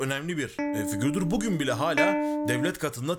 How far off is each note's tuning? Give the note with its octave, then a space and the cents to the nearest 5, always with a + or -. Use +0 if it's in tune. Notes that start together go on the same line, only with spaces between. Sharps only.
D4 -10
D4 +30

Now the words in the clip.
önemli bir e, figürdür. Bugün bile hala devlet katında